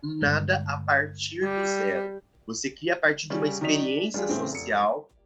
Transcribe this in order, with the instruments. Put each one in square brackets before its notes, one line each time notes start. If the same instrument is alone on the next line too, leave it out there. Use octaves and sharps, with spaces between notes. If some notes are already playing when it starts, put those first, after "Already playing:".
[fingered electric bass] G2 D3 G#3
[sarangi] G3
[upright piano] C#3 G3 C#4 D4
D#3 F#3 D4 D#5 B6 F7
D4
G3 G#3 D4 F4 G#4
A1 A2 C#3 C4
F1 C#7